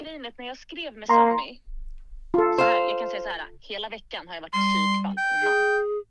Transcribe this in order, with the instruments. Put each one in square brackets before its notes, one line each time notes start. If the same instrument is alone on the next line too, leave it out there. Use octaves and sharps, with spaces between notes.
[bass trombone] A#3 [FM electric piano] A#5 C6
[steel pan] F4 A4
[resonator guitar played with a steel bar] C5 F5
[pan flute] G3 [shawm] C6
[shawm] G5
[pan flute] G#4